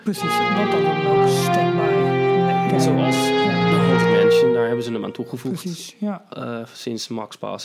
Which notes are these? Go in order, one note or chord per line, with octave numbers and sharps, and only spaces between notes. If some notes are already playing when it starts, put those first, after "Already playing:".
A#2 F3 G#4
G4
C3 F3
F4
C3 F3 G4
C3 E3
G#4
A#2 F3
A#4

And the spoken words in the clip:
Precies, want dat worden dan ook standby rijden. Zoals Ja, de Haunted Mansion, daar hebben ze hem aan toegevoegd. precies. Ja. eh, sinds MaxPass.